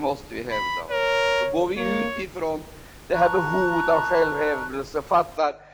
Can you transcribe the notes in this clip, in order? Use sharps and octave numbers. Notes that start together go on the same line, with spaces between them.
B5
A#4 C#5
A#3 C#5
A5 A#5 C#6 F#6